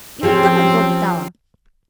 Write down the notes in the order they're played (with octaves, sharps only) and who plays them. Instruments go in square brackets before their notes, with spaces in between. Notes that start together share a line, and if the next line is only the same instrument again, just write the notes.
[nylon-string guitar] F3 [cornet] C4 [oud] C#4 G4 G#4